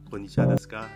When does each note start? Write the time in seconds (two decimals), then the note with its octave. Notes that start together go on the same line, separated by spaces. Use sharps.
0.37 C3 F3 A#3 D4